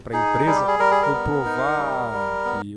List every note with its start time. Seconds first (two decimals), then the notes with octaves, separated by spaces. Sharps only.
0.13 D#4 G#4
0.46 G3 G#4
0.56 G4
0.67 G#4
0.79 G3 A#4
0.91 G#4
1.02 A#4
1.13 B3
1.45 D#4
1.78 G3
2.12 G3
2.45 B3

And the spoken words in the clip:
para a empresa, comprovar que